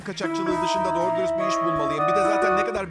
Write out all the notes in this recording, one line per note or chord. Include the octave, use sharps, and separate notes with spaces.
E4
D#4 E4
C#5 D#5
D5 F#5 D#6
E4
F#4